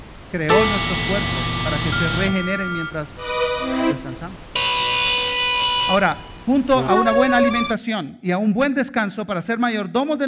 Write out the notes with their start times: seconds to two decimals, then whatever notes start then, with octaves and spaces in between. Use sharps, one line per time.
0.50 F1 E2 A#2 A4 D6 B6 C#7
1.92 F6
3.15 B4 D#5 B5 D6 D#6
3.58 C4 E4
4.56 B4 C#5
6.75 C3
6.89 F#4
7.05 C#5
7.50 D6